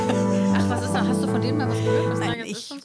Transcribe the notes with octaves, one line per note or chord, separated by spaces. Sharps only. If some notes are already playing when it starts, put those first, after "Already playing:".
Already playing: A2 G3 B3 A4 B4 A5
G3 B4
G3
G2
G3
E3
A3
A2
A3
A2
A3 B4
E3